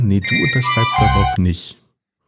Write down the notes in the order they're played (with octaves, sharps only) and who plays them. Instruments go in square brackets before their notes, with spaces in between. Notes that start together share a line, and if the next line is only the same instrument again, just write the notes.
[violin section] A#6 D7 [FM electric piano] C7
[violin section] B5 D6
[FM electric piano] C2 C6 [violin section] F#5 G5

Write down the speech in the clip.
Nee, du unterschreibst darauf nicht.